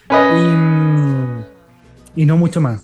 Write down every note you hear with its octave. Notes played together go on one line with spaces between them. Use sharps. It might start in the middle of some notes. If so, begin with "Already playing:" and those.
C#4 B4 D#5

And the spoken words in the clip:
Y, mm, y no mucho más.